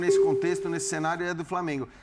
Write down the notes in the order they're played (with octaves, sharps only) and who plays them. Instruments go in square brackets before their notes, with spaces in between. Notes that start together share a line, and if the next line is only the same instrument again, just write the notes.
[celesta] G4